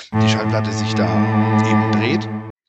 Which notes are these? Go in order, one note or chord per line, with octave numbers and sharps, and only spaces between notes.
A2
A2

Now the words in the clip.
die Schallplatte sich da eben dreht.